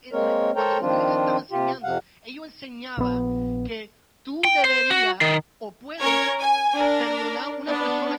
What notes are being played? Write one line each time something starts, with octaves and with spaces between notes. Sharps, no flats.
G#3 A#3 C4 A#4 C#5
A4 A#4 C5 C#5 G5 A#5
D#3 F3 C4 D4 F4
C3 F4 G4
F2 C3 F5 F#5
A#1 B3
G5
C5
F#4
D#3
C#4 A#4 C#5 G#6
G#5
D4 A#4
B3 D4